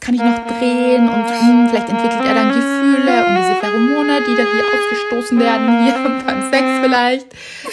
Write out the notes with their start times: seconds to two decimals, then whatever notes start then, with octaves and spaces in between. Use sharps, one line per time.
0.19 A#3
0.47 A#3
1.92 A#3
2.20 C4
2.50 C#4
3.07 F4
3.36 F#4
3.65 G#4
5.38 C4
5.68 A#3
5.96 C4
6.26 C4
6.55 C4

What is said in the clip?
kann ich noch drehen und hm, vielleicht entwickelt er dann Gefühle und diese Pheromone, die da hier ausgestoßen werden, hier beim Sex vielleicht.